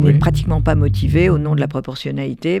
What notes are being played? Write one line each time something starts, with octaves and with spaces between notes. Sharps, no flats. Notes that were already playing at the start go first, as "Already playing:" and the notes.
Already playing: D3
A1 E3
A1
G2
D2
D3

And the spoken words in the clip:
n'est pratiquement pas motivé au nom de la proportionnalité